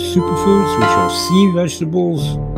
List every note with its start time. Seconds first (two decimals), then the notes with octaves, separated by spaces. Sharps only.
0.19 A4 C6
0.81 F4 B5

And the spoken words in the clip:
superfoods, which are sea vegetables,